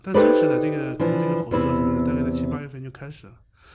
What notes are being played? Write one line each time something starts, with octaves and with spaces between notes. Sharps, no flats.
D#4 G4 A4 B4 C5 D5
E3 F3 D4
E2 C3 E4